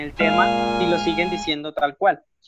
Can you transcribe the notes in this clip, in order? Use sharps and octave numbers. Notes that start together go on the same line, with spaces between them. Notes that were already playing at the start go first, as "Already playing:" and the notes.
A#2 G#3 F5 G#5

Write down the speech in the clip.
el tema y lo siguen diciendo tal cual.